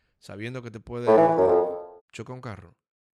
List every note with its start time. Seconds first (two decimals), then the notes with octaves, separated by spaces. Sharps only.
1.07 A2
1.17 E3
1.27 E3
1.37 F#2
1.47 F2